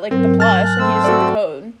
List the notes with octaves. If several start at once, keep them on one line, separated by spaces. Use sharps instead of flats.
G#2 F#3 C4 A#4
A5 F6 A6
G#5 F#6
A3 C4 E6
F#4 A4 D5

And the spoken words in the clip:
like the plush. Like you just need the code.